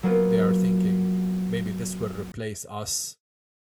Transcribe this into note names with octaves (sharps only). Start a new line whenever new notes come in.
F#3 A#3 B3 F4